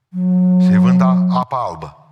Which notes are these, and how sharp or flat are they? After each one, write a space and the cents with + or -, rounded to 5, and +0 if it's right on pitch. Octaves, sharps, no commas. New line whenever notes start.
F#3 -30